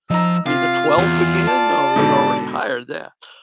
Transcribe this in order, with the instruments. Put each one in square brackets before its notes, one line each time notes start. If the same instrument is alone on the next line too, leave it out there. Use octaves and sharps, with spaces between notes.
[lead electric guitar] F3 [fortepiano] D#4 A#5 [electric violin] E6
[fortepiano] C3 [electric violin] F4 [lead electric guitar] F5
[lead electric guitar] E2
[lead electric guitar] D5 [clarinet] A5
[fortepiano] G#2 B2 D3